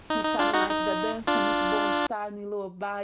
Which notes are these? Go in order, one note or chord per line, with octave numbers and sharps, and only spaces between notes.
D#4
D#4
D4 F4
D#4 F#4
D#4
D4 F4